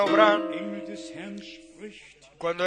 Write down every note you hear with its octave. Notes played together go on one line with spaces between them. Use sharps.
D#4 E4 C5 C#5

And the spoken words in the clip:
Abraham cuando